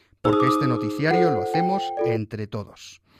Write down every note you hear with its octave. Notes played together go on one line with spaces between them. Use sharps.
D#4 G#4 C5 E6
D#6
D6
D#6
F4 A4 C5 F#5
G5
F4 A4 D5